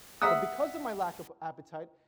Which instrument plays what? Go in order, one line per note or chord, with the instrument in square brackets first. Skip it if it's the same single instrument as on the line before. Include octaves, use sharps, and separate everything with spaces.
[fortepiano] E5 F#5 D#6 E6